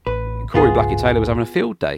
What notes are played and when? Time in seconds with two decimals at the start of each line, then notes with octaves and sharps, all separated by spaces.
0.07 A1 B4
0.54 F#1 C#2 G#2 B3 F4 G#4